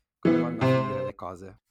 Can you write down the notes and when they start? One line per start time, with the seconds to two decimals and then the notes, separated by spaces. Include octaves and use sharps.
0.25 E3 B3
0.61 C3 C5